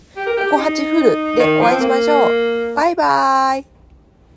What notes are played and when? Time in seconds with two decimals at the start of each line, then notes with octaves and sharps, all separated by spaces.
0.16 G4
0.27 A#4
0.37 G4
0.47 G4
0.58 D#4
1.39 D#3
1.61 F3
1.71 C4
1.80 A#3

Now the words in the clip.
ここ8フルでお会いしましょ う。バイバーイ